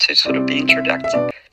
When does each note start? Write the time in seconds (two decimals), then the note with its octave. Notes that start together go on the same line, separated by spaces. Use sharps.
0.25 C3 G3 C4 E4 D5
0.69 E5
1.04 E5
1.13 B2 B3 D4 D5